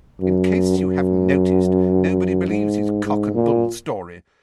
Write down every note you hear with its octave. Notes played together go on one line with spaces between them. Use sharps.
F#2
F#2
G#2
G#2
A#2